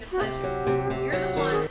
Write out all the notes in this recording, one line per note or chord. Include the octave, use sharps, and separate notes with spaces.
F#4
C3 G4 G#4
F#3
C3
C3
F#3
D#3
G#4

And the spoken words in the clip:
the pleasure. You're the one